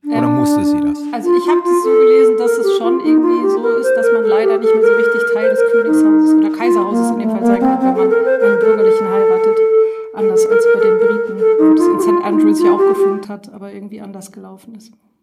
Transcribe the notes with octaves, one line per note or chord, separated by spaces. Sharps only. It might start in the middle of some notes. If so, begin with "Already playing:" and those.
D4
F4
F4
F4
A4
A#4
G4
F4
D#4
F4
G4
A#4
C5
A#4
A4
G4
A4
A#4
C5
A#4
A#4
D#4
F4
A#3
A3
A#3
C4
C4
A4
A#4
C5
A#4
A4
A4
A4
A4
A#4
A#4
A4
A#4
A4
D#4
F4
G4
F4
F4
D#4
F4
G4
G4